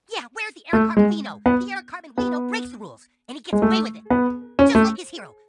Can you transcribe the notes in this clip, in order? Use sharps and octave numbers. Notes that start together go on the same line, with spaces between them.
A3
G#3
B3
B3
G#3
A3
B3
C#4
A3